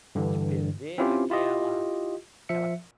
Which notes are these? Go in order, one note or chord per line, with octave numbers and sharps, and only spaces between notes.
G2 D3 E3
C4 C#4 E4 F4 G4 C5
E4 F4 G4 D#5
F3 E5 C#7